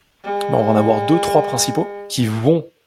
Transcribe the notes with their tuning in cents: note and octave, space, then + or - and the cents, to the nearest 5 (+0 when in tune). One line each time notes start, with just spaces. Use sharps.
G#3 -45